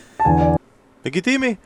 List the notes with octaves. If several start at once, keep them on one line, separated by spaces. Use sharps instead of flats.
A5
E2 D3 G#5
D5